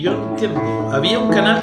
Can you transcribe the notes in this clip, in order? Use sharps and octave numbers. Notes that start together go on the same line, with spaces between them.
A2 C#4
A2
A2
A2
A3
E3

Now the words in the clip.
yo no entiendo. Había un canal